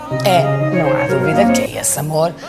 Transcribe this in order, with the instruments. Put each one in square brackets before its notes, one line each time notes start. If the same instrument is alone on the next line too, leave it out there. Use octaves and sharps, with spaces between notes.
[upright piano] C3 [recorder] D#5
[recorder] F5
[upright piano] C#3
[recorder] D#5
[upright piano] D#3 [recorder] D#5
[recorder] C#5
C5
C#5
[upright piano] F#3 [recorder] A#4
[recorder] F5
[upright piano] A#3 [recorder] D#5
[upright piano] C4 [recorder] C#5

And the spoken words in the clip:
É, não há dúvida que é esse amor,